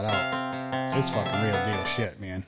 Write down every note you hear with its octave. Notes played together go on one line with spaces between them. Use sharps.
C3 E5 F5
C4
C3
C3
F3
C3
E5
D4 F5
B3 E5
B2 D5
D5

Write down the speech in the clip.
it out. It's fucking real deal shit, man.